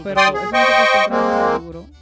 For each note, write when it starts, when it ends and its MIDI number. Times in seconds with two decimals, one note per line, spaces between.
0.17 0.28 74
0.17 0.28 79
0.17 0.28 84
0.17 0.28 87
0.34 0.50 68
0.53 1.05 72
0.53 1.05 75
0.53 1.05 79
0.53 1.05 85
1.10 1.56 56
1.10 1.56 58
1.10 1.56 60